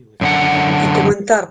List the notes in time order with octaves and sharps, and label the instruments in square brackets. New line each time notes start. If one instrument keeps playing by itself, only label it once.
[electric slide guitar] F#2 D3 F#5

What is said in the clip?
y comentar,